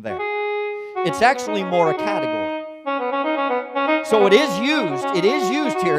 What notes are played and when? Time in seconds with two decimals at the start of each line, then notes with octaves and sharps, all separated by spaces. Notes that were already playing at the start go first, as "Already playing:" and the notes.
0.09 F#4
0.19 G#4
0.96 F#4
1.08 C#4
1.21 B3
1.34 B3
1.47 D#4
1.60 C#4
1.72 G#4
1.84 F#4
1.97 D#4
2.86 C#4
2.99 B3
3.12 C#4
3.24 D#4
3.37 C#4
3.49 B3
3.76 C#4
3.88 D#4
4.11 C#4
4.20 B3
4.29 C#4
4.71 C#4
4.77 D#4
4.90 F#4
5.02 C#4
5.15 D#4
5.27 F#4
5.40 F#4
5.53 F#4
5.64 D#4
5.75 F#4